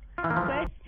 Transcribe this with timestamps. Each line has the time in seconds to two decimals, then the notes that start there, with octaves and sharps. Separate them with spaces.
0.18 F4
0.24 E3
0.30 A#3
0.37 F3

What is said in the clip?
Pues,